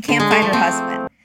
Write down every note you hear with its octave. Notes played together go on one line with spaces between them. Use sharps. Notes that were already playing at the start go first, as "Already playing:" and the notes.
D3
G#3
A3
F3
C4